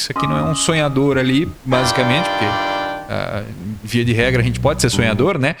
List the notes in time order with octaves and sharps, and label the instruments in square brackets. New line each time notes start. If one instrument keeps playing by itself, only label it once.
[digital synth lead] C#4 [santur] D#5 G#5 [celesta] C6 D6
[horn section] G2 D#3 D4 F4 D5 G5
[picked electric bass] B1
G2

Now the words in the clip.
isso aqui não é um sonhador ali, basicamente, porque ah, via de regra a gente pode ser sonhador, né?